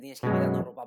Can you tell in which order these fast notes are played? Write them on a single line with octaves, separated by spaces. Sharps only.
B2 G#3 F#2 F#3